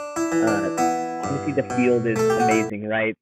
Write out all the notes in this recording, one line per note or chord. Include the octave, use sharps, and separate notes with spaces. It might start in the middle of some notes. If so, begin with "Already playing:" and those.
Already playing: D4
E4
E3
D4
B3 E4
G2
B2
A3 A4
G4
F#4
E4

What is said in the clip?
Uh, obviously, the field is amazing, right?